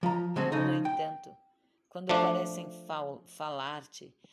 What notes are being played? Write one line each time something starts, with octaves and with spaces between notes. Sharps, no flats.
F3 A#5
D3 G#3 C4 F#4
C#3 F3 D#4 A4
G5
F3 A3 D4